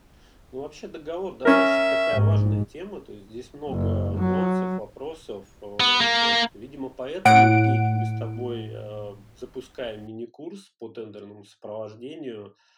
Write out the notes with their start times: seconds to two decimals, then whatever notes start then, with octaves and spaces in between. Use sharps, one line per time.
1.45 C#4 A#4 E5
2.11 A#1 G#2
3.69 F#1
4.17 F#3
5.80 B3
6.00 A#3
7.25 A2 F#5 D7